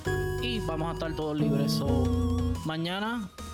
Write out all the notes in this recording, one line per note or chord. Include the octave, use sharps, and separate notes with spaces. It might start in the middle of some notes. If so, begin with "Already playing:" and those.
G1 F#4 G#6
D#3 A3
A#1 F2 B3 A#4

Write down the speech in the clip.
Y vamos a estar todos libres. So, mañana,